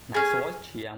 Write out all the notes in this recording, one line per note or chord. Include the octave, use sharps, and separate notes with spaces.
C#4 G#4